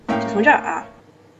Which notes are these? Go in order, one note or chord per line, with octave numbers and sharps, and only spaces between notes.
A2 A#3 C#4 E5 F5 G5